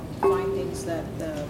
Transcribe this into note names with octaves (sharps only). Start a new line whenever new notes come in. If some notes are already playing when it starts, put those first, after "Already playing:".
G4 A#5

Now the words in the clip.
findings that the